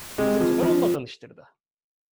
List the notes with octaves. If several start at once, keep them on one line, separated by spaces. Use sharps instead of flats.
C3 G#3
F3
F3